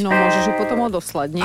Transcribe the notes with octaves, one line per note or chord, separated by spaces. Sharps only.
D#4 G4 C5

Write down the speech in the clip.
No môžeš ju potom odoslať, nie?